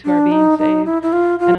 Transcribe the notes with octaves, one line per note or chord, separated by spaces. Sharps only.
D4
D#4
D#4
E4
E4
F4
F4